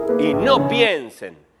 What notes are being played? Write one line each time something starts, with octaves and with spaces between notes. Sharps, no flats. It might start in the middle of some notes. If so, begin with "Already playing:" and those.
Already playing: E4 G#4 A#4
A#3 B4
A#1
C#3 C#5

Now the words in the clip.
y no piensen